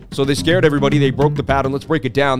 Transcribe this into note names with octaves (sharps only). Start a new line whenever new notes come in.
E3
B3
F2
B2
D#3
G#3
C#3
F3
D3
E2
E2
F#2